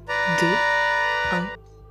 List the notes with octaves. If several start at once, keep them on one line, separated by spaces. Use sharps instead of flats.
B4 D5 A#5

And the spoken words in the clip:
2, 1.